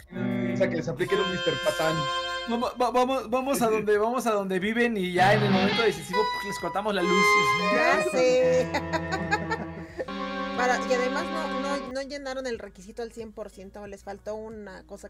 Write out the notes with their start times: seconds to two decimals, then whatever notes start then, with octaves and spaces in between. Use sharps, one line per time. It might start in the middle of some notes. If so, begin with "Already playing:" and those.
0.14 B2 G3
1.09 F4 C5 C6
5.19 G#2 C3
5.50 G2 B3
5.69 G#4 A4
6.14 B5
7.00 G#4 C6
7.61 D#5
8.38 F2 E3
10.08 G3 C4 C#4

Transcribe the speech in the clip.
Imagínate. O sea, que les apliquen un Mr. Patán. Vamos, va- vamos, vamos a donde, vamos a donde viven y ya en el momento decisivo pues, les cortamos la luz. Ya sé. Para, y además no, no, no llenaron el requisito al 100%, les faltó una cosa